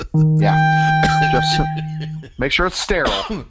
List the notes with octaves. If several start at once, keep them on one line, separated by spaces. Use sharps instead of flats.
D#3
G5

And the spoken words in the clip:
Yeah. Just make sure it's sterile.